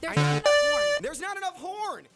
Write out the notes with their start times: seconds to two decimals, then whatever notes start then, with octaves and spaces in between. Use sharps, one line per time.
0.17 D3
0.46 D5